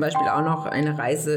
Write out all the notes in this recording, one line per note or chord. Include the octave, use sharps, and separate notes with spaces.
G5 C6